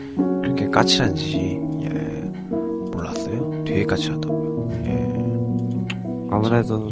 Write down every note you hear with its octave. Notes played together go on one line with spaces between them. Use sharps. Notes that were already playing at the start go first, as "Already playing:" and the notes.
Already playing: C#3
F#3 C#4 F#4
C#3
F#3 C#4 F#4
D#3
A#3 C#4 E4
D#3
A#3 C#4 E4
F#3
A#3 E4
F#3
A#3 E4
D#3
A#3 E4
D#3
A#3 E4
A#2
F#3 B3
A#2
F#3 B3
F#3
B3 E4
F#3